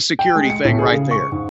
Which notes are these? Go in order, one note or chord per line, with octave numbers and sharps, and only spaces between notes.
G5
G#3
C#7
A2
G#4
C#3
C#6
G#2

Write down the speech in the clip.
security thing right there.